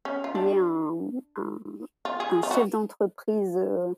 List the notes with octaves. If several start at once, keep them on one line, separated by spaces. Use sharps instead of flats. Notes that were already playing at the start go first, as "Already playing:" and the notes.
C#4
F4
D4
F4
G#4
F4
F#4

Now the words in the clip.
qui est un, un, un chef d'entreprise